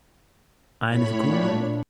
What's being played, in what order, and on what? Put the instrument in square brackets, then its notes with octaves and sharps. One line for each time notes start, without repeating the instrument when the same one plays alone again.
[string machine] A2 C#5 B5
[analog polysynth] A#2 D4